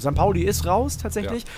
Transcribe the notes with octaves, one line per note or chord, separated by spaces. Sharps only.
D#1 E2 B2 D3